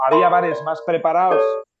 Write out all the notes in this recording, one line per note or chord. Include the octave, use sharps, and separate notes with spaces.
A#4 E5 G#5 B5 C6
D5
G4 A4 B4 C#5 D5 A5